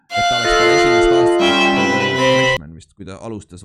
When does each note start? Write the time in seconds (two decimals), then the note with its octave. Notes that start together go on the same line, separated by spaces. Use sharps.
0.11 F5 F#6
0.44 F4 A4 D#5
1.40 G3 C#4 F4 E5 G5
1.76 C3 B4
2.16 C4 B5